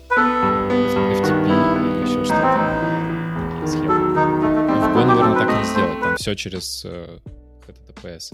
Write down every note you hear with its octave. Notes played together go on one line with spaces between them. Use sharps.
B4
B3 A4
G2
B3
G2
D#3 F#4
B3 E4
B3
B3
A1 D#4
C4
A1 D#4
E3
E3
E1
D#3
F#3 A4
D#3 D#4
A3 D#4
A3
G3 C4
A3
F#3 B3
G4
C4 A4
B4
A3 D#5
A3 C5
B4